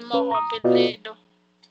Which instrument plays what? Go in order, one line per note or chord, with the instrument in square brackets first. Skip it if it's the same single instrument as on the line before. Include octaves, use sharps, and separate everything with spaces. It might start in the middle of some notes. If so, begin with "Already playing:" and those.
[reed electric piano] C#4 B4
A#5 D#6
[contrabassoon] B2 [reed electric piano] F4 D5 D#5